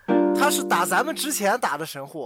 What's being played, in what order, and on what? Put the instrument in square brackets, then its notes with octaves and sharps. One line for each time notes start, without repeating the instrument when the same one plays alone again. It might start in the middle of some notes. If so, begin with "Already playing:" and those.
[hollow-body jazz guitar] G3 A#3 D4 F4 A#4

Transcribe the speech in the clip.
他是打咱们之前打的神户。